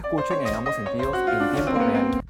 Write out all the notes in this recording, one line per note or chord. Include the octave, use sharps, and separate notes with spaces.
D5
C5
C#5
D#5
D#5
C#5
C5
F#4
F4
D4
C#4
C4
A#3
B3
C4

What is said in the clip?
escuchen en ambos sentidos en tiempo real.